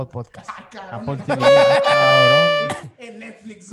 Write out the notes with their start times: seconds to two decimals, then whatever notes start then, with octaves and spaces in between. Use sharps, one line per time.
1.41 C#5
1.85 D5